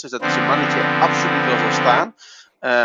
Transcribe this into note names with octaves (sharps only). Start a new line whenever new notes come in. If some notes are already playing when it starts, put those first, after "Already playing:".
D3 F3 B3 C4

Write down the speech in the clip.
Dus dat hij zijn mannetje absoluut wel zal staan.